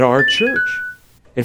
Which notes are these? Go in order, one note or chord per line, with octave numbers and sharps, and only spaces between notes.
A6
F#7
D#7
G#6
F#6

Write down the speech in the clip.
our church. In